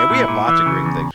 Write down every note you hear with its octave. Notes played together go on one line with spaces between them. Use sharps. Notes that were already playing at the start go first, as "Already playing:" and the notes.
Already playing: E4
A#2
A#2
E3
C#3
E2